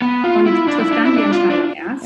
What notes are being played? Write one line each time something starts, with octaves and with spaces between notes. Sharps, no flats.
B3
F4
E4
D4
E4
D4
E4
D4
F4
D4